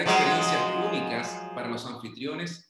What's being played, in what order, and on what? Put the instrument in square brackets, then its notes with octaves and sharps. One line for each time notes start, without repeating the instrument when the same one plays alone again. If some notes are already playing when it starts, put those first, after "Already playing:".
[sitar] F3 F#3 G#3